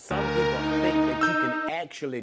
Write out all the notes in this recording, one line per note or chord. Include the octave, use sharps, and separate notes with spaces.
D2 A#4
D#4
E6 G6